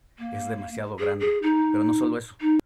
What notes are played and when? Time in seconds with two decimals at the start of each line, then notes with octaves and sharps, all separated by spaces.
0.19 A#3
0.99 G#4
1.20 G#4
1.43 D#4
2.41 D#4